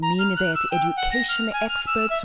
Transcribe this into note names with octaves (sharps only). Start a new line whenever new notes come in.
A#5
F6
F#6
E6
G5
F#5
A#6
F6
G#5
F6
E6
E5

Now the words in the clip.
mean that education experts